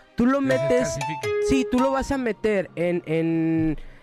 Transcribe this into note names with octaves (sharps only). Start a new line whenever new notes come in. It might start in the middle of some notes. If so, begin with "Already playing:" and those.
E4
A5
G#4
A#5